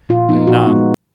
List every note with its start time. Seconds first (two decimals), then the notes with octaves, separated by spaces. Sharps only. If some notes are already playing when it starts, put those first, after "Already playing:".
0.09 A#2 F4
0.28 F3 B3 D#4
0.47 A#2 F#4
0.66 G#3 B3 D#4